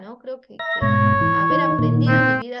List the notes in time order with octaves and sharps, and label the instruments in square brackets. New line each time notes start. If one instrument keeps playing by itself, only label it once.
[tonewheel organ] E5 A#5 A#6
[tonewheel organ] G#2 B2 [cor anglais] C#5
[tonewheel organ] E3
E3 D#4
A#2 D#3
[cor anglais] C4